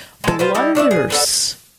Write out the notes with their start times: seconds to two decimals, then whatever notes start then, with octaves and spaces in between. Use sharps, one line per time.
0.24 G#3 A4
0.39 F4 B4 C5
0.55 G3 E4 D#5
0.75 A3 D4 D5 E5
0.91 G#4
1.10 D3 A4 B4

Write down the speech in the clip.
blunders?